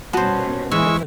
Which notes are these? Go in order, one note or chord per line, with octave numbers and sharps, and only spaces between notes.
B2 G3 B3 C#4 F#4 C5 A5
E3 G#3 E4 C#6 E6